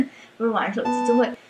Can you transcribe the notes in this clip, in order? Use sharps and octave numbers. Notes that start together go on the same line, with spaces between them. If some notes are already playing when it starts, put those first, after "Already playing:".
B3 A5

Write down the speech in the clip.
不是玩手机，就会